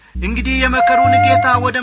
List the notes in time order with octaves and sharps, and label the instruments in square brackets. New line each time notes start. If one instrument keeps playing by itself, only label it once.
[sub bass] B1
[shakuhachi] F5
[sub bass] G2
G2